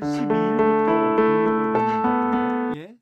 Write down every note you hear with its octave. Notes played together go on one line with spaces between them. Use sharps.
D3
A3
A3
E4
A3
A3
A4
B3
B3